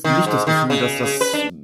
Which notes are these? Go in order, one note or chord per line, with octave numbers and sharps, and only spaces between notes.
D#3
G#2
D#3
C#3
C#3
B4
D4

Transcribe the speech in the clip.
nicht das Gefühl, dass das